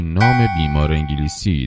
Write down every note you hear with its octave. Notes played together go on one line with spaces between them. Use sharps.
F#5 G5 B5 C#6